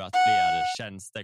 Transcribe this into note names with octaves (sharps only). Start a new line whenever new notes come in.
F#5